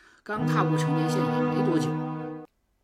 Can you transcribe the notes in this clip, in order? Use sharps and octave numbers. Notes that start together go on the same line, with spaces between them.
D#3 B3